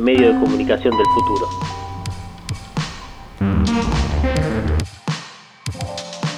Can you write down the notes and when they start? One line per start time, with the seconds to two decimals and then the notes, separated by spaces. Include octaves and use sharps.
0.15 F#2 C4 F#5
0.92 B5
3.41 G2
3.54 D#2
3.67 A#3
3.85 A1
3.97 C#2
4.09 D2
4.24 C4
4.35 D#3
4.50 A2
4.65 D#2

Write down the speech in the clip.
medio de comunicación del futuro.